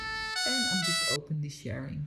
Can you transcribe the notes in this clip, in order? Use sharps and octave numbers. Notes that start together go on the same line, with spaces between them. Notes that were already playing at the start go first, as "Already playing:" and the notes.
Already playing: A4
F#5
E5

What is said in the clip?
En I'm just openly sharing.